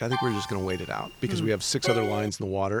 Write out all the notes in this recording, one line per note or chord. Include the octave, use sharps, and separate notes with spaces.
G5 A5 C6 D6
F7
F#4 C#5 F#5 C7 C#7 G7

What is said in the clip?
I think we're just going to wait it out because mm. we have six other lines in the water.